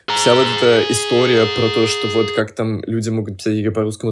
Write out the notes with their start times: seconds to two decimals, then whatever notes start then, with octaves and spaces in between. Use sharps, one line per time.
0.09 G#4 A#5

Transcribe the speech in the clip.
вся вот эта история про то, что вот как там люди могут писать ЕГЭ по-русскому